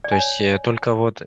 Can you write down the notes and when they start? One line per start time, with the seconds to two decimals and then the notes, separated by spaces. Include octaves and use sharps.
0.04 D5
0.12 G#5
0.19 C#5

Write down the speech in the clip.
то есть э, только вот